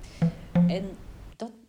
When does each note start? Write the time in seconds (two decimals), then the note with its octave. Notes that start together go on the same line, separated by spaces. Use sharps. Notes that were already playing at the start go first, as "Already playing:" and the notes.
0.22 E3
0.55 F3